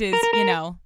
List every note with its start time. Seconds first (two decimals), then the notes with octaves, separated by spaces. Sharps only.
0.13 A#4
0.23 A#4
0.33 A#4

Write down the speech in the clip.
is, you know,